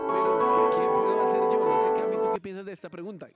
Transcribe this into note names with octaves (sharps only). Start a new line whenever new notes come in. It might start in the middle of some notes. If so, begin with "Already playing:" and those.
Already playing: C#4 E4 G4 A4
A3 C#5
A3 B4
B3 C#5
B4
E4 A4
B4
B3
G3
E4
B3
B3
B3
A3 A4 B4
D4
A3
A3